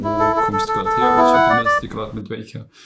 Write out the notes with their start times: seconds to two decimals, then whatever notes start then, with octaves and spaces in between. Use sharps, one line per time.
0.04 E4
0.19 A4
0.36 A4
0.52 A4
0.68 A4
0.85 A4
1.01 B3
1.17 E4
1.33 F#5
1.50 D5
1.65 D5